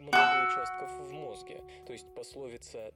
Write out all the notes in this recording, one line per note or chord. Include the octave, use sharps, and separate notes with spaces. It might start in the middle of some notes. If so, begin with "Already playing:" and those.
F#4 E6